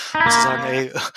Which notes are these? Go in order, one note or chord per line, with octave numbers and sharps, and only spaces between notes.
D#4
E4
A#3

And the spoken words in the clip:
und zu sagen, ey,